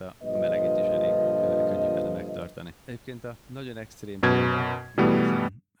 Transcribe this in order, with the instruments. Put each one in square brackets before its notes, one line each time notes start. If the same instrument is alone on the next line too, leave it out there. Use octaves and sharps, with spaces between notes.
[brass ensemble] G2 A#2 D3 F3 B4 D#5
[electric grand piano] F#2 B2 G#6
B2 E3 G3 A3 B3